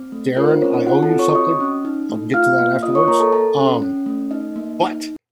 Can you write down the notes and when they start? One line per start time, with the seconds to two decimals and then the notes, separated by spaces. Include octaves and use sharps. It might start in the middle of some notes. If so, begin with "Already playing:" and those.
Already playing: C4
0.12 A3
0.37 F4 A#4
0.49 C5
0.61 C4 C#4 C#5
0.74 D#4 D#5
0.86 F4 F#4 F#5
1.03 A4 A5
1.11 C4
1.19 C#5 C#6
1.31 C#6
1.35 F#4 D#5 D#6
1.60 C#4
1.85 D#4
2.10 A3
2.34 F4 F5 F6
2.59 A#3
2.83 F4 D#5 D#6
2.95 C#5 C#6
3.08 A#3 A#4 A#5
3.20 A4 A5
3.32 A4 A5
3.58 C#4
3.82 C#4
4.06 A3
4.31 D#4 D#5
4.56 A#3
4.80 D#4